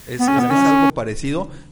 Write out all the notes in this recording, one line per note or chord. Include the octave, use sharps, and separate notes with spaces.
B3
C#4
B3
C#4